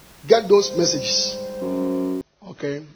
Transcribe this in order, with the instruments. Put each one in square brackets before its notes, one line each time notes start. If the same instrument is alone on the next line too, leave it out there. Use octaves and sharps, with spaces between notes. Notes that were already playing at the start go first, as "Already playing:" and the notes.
[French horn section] G#2 G3 C5
[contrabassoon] F#2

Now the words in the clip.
Get those messages. Okay?